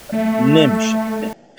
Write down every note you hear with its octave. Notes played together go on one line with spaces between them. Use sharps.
A3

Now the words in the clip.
نمیشه.